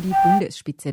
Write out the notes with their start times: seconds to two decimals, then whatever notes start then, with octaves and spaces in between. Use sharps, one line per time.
0.12 G5